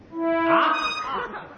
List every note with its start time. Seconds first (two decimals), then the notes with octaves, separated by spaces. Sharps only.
0.13 E4
0.71 D#6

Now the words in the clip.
啊